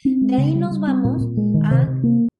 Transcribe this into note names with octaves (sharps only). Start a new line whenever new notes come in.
C4
G#3
C#3
G3
G3
C4
A#2
A#2
G#3
D#3
C3
C3
A#3